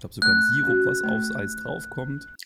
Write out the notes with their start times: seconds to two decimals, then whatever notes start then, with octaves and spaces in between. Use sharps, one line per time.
0.22 A3 F#6
0.63 C#4 F#4
1.03 A3